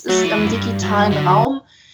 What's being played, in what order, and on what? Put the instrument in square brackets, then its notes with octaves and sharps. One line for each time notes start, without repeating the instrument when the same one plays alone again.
[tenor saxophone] F#3 [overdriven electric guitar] A3
[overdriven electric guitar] E3
E2
F#2
G2
[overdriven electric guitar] G2 [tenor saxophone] F#3
[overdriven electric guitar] D3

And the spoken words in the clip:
ist im digitalen Raum